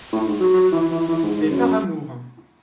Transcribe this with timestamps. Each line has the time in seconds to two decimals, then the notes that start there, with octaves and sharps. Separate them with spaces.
0.13 A2
0.26 G#2
0.40 F#3
0.54 F#3
0.72 E3
0.91 E3
1.09 E3
1.23 G#2
1.37 G#2
1.50 F#2